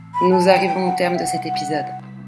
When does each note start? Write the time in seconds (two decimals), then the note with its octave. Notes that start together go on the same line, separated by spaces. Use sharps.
0.14 B5
0.31 A5
0.50 G5
0.67 G5
0.85 F#5
1.03 G5
1.14 E5
1.21 F#5
1.48 F#5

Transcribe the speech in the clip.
Nous arrivons au terme de cet épisode.